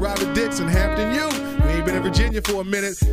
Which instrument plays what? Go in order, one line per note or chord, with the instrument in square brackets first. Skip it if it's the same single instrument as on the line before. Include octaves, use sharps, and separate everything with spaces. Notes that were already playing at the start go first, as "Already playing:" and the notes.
Already playing: [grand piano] A1 A2
[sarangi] C#4
[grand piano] F#2 D#3 F#3 [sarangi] D#4
[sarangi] C#4
D#4
[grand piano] A#1 A2 A3 [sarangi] C#4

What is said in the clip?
Robert Dixon, Hampton U. We ain't been in Virginia for a minute.